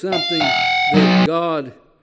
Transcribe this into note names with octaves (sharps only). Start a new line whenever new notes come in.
F5
F5 F#5
F#3 D#4